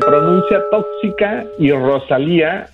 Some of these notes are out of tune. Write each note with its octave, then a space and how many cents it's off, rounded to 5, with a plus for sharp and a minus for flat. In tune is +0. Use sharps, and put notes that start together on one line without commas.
G#4 +10 D5 +0 E6 +0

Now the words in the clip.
pronuncia Tóxica y Rosalía.